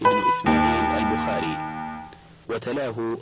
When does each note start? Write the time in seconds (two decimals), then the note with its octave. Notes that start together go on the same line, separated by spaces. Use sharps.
0.05 B4
0.46 D#2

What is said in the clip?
بن إسماعيل البخاري. وتلاه